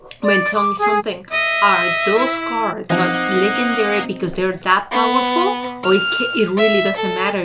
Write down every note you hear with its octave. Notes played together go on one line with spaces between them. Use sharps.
D5
D6
G#4
D#5 E5
E4
E3 F3 A#3 C4 D#4 F#5 D#6
B3
F6
E5
A4